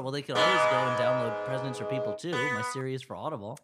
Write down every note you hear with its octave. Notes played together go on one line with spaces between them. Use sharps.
G#2 G#3 B3
B3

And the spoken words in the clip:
Well, they could always go and download Presidents Are People too. My series for Audible.